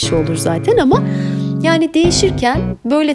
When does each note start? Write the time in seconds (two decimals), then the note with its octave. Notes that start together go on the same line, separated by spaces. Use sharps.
0.03 A2 C#3
0.93 C#3 F#3 G#3
2.04 G1 C2 C3
2.54 B1 F#3